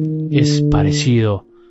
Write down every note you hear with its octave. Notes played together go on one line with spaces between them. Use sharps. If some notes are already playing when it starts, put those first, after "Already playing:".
Already playing: D#3
D3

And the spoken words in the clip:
es parecido,